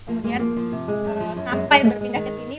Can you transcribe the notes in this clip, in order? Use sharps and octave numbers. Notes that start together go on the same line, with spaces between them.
F3 A#3
G#3 A#3
F3 A#3
F3
C3
G#3
F#2
F3
F#2
F#2 G#3
F#2 G#3
G#3
G#3
D#3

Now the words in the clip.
kemudian eh, sampai berpindah ke sini